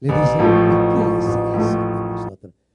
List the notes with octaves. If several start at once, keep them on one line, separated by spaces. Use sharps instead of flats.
A1
A2 F3 A3
A1
A2 F3 A3
A1
A2 F3 A3